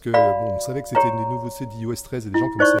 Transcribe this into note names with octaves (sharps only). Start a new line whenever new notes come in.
F#4 D5 F5 B5
G4 C#5 A#5
E4
D#4 C5 D5 C#6